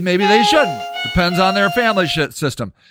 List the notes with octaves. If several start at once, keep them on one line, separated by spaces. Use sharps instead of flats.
G#4
F5
F#5
F5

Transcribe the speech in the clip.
maybe they shouldn't. Depends on their family system.